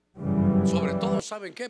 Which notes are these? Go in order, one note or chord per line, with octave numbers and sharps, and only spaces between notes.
G1 F#2 C#3 E3 G3